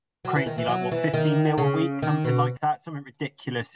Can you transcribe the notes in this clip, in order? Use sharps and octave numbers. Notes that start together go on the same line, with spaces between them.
F#3
E3
D#3
E3
F#3
E3
D#3
C#3
D#3
B2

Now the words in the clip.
crazy, like what, 15 mil a week, something like that, something ridiculous.